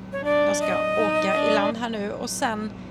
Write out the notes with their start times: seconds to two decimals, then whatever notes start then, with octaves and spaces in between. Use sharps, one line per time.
0.12 C#5
0.24 D4 D5
0.61 D#5
0.97 D#4
1.33 D4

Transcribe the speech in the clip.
jag ska åka i land här nu och sen